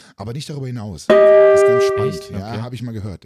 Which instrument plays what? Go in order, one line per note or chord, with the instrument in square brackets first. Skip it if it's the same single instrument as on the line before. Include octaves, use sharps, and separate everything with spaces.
[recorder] G4 [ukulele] D#5